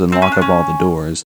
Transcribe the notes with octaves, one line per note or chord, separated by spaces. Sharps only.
C4
C#4
D4
C#4